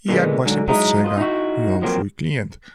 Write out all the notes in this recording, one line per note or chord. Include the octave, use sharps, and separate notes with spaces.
A#2 D3 G#3 B3
G#2 D3 F#3
F#3 G#3 D#4 E4
F4 B4 D#5
D#4 E4 F#4
F3 F#3 A#3 C4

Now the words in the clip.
i jak właśnie postrzega ją Twój klient.